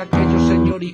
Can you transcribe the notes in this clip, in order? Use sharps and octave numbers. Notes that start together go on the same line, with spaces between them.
E2